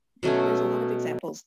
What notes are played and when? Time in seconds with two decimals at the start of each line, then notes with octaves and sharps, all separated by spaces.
0.23 B2 F#3 A3 C#4